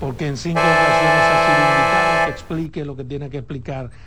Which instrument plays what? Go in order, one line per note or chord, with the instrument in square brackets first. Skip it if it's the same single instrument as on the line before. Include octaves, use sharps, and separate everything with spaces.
[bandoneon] E3 A4 C5 D5 E5 G#5